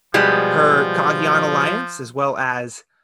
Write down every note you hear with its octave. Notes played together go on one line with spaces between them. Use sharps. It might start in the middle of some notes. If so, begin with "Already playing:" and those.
B2 F3 G3 G#3